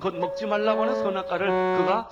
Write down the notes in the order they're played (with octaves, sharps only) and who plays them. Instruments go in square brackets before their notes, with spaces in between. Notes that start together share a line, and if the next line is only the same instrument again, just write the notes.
[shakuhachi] C#5
[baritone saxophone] A3
F#3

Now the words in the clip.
곧 먹지 말라고 하는 선악과를 그가